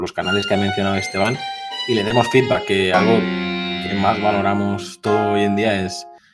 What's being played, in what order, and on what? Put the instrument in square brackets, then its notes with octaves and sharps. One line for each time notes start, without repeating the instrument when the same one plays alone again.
[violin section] F6
F#5
C7
G5
B5
A#5
G#4
[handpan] F#3 C4 [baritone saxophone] F4 [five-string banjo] C#5 [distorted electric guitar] F5 G5
[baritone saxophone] F4
[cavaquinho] F4 G#4 F5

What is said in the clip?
los canales que ha mencionado Esteban y le demos feedback, que algo que más valoramos todo hoy en día es